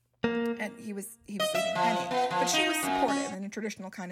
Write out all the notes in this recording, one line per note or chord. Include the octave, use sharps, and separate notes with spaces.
A#3
D#5
E5
F3
B3
F3
D#4
F#2
C#4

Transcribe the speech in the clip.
And, he was he was leaving Penny, but she was supportive in a traditional kind